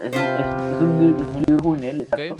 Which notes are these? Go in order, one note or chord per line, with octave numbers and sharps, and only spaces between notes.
C3 F4 B4 C5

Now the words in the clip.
es, es- es un, li- es un libro juvenil, exacto.